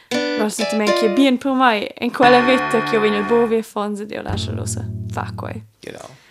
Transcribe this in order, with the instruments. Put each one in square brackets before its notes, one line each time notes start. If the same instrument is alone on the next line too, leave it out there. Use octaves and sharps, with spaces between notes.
[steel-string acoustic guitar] B3 D4
D5 E5 G#5
F4 D5 D#5
[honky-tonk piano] D2
[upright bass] F#2 A2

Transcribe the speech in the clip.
va il sentimento che è bien per me, in quella vita che io vengo al bovi affons e io lascio lo sa, fa quai. Genau.